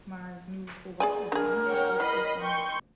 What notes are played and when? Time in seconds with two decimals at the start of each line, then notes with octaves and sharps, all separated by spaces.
1.00 G#4 D5 G#5
1.32 D4 G#4 A#4
1.66 C#5 F#5 G5
2.00 E3 D#5 B5 C7
2.42 G5 C6 C#6 G6